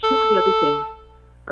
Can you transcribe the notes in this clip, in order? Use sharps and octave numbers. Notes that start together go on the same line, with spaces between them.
A4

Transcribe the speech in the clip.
so many other things, I